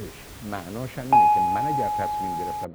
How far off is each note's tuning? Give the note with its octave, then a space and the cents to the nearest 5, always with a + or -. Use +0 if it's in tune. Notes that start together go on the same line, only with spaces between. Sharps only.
G#5 +20